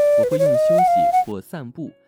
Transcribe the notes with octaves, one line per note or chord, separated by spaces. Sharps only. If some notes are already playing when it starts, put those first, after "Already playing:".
Already playing: D5
B4
C5
C#5
D5
D#5
F#5
F5
F#5